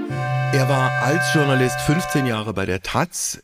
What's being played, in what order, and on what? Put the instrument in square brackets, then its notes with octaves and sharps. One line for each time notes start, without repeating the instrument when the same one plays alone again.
[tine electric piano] C3 [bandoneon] C5 D5 F#5 [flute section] G6